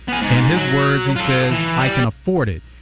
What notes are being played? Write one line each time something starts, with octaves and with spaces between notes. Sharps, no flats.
B3 G#5
G#2
F#3
F4 A4
E3
G3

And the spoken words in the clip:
In his words, he says, I can afford it.